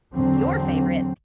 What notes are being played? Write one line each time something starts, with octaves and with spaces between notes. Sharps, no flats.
E2 D3 F#3 C4